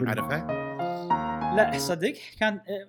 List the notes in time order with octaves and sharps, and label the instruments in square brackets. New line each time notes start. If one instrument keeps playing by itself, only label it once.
[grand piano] D#2 C#6
C#3 D#5
F3 F5
D#2 A#5
D#2 G#5
F5
C#3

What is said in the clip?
نعرفها؟ لا صدق كان